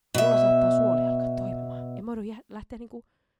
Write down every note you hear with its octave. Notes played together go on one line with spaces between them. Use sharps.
B2 E5